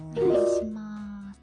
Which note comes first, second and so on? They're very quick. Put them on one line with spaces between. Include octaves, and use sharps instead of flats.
A#4 F#4 F4 D#5 D5